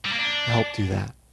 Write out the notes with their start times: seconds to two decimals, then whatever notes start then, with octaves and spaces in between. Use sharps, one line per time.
0.05 G3
0.12 A#3
0.19 D4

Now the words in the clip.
to help do that.